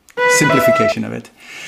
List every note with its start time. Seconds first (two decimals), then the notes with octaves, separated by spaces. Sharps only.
0.19 B4
0.50 E5